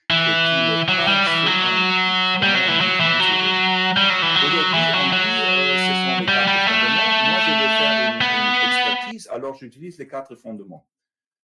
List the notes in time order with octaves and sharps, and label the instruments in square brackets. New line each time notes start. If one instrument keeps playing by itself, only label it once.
[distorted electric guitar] E3
F#3
G3
E3
F#3
G3
F#3
E3
F#3
E3
F#3
G3
F#3
E3
F#3
E3
F#3
F#3
G3
G3
A3
B3